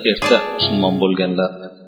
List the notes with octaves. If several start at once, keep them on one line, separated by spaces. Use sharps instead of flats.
G#4 D5 A5
G2 C3 F4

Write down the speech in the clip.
erta musulmon bo'lganlar